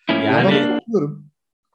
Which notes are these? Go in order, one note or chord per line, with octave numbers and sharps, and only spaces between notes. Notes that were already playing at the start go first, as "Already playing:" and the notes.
A2 F3 A#3 C#4 E4
A2 G3 A#3
A#3 D4